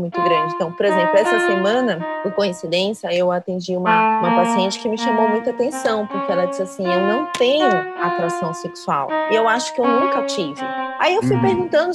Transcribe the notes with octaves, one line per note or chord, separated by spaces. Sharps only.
F4
D#4
F4
D#4
A3
A#3
A#3
C4
C#4
F4
F#4
F4
D#4
C#4
C4
A#3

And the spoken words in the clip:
muito grande. Então, por exemplo, essa semana, por coincidência, eu atendi uma, uma paciente que me chamou muita atenção, porque ela disse assim: Eu não tenho atração sexual. E eu acho que eu nunca tive. Aí eu fui Uhum. perguntando